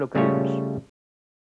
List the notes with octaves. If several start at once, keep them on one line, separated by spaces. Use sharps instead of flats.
C#3 G3 A3 C#4 F4 C#5